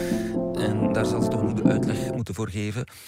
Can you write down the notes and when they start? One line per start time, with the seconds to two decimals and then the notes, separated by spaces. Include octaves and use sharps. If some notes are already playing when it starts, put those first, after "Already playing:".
Already playing: A2 F3 C4
0.11 A2
0.34 F3 C4
0.56 B1
0.77 B2 A3 C4
0.99 B1
1.21 B2 A3 C4
1.43 E1
1.65 D2 C3 F3
1.87 E1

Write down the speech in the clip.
En daar zal ze toch een goede uitleg moeten voor geven.